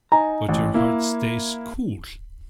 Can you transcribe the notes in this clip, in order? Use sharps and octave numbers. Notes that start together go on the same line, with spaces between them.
D#4 G#5 A#5
A1
A#3 E4